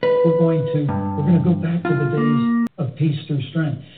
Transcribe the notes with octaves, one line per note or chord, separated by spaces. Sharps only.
B4
G2
F4
A#3